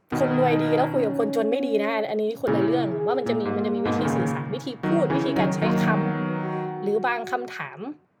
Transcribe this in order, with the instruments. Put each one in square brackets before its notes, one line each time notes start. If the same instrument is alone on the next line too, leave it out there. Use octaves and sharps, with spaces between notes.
[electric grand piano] B2 D#3 [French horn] B3
[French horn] D#4
C#4
[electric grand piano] A#2 C#3 [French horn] E4
[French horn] G#4
[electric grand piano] A#2 [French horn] A#3
[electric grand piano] G#2
G#2 B2
D#3
A#2 C#3
[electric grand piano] D#3 F#3 [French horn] B3
[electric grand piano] C#3 E3
[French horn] C#4
[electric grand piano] D#3 F#3
[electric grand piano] D#3 F#3 [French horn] A#3
[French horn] B3
F#4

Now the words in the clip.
คนรวยดีแล้วคุยกับคนจนไม่ดีนะ อันนี้คนละเรื่องว่ามันจะมีมันจะมีวิธีสื่อสารวิธีพูดวิธีการใช้คำหรือบางคำถาม